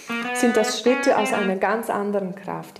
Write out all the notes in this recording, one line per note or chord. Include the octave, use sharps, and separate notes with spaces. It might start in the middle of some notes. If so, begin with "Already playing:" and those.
A#3
B3
C#4
C4
A#3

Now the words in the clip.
sind das Schritte aus einer ganz anderen Kraft.